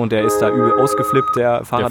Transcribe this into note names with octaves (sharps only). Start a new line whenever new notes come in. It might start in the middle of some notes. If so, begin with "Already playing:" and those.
D#4 G#4 C5 D#6